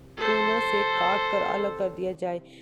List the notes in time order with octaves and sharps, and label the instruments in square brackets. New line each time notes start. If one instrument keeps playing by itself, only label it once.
[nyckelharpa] A4 C5